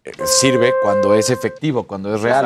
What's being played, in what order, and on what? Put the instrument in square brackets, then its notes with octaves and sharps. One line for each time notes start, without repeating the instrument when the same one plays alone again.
[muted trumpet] C5